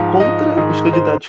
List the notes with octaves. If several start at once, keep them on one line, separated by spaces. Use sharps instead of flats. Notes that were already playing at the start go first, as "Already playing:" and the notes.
Already playing: G#2 F3 F5
D#5
G#2 D#3 G#4
C5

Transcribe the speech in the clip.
contra os candidatos